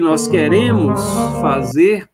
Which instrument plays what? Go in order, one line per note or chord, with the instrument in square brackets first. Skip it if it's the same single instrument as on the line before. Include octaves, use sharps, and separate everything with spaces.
[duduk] D3 [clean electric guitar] A#3
[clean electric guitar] G#2 [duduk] D#3
[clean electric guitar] G#2 [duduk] F3
[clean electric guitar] G#2 [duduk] G3
[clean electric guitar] D2 [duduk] G#3
[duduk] G3
G#3
[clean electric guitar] G3
[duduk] A#3
[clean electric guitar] D2
[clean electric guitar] G3 [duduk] A#3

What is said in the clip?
nós queremos fazer